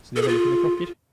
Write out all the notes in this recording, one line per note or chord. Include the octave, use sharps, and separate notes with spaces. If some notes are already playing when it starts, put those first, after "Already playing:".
A4
G#4
F4